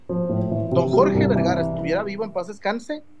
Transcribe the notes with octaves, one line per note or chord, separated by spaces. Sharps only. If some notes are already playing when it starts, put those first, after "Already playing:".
F3
A2
E3
C3
G3
C2
E3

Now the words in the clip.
Don Jorge Vergara estuviera vivo en paz descanse,